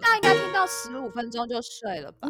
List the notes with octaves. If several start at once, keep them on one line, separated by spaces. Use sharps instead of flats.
A#4 C#5